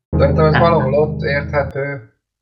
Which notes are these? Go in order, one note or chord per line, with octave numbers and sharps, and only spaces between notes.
E2 C3 D#3 G#3